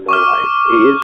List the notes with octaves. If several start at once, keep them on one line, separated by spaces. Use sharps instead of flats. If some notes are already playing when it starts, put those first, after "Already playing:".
C#6 D6 F6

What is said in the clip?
of my life. It is